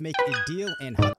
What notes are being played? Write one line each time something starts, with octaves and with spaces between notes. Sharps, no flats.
B4 G5
D#6 F#6 G#6
F#6
G#2 D5